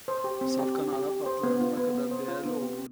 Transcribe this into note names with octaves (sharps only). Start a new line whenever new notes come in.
C5
G4
C4
G4
G4
G4
G4
C5
B3
F4
B3
B3
C5
F4
B3
G4